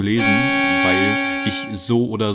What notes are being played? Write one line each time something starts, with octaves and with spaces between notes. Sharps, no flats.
C#4 G5